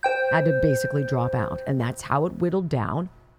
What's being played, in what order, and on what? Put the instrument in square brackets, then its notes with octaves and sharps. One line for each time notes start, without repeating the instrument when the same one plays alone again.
[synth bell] C5 G5 G6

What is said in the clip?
had to basically drop out. And that's how it whittled down.